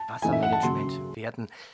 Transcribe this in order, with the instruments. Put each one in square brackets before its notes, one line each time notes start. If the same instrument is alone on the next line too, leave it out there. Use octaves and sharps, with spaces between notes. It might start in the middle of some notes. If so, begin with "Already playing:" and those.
Already playing: [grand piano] A5
[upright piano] F#2 E3 A3 D#4 [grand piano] G#5
[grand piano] E5
F#5
A5
[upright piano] D#2 C#3 F#3 [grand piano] C6